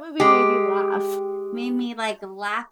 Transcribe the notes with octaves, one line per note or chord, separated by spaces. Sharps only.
G#3 G4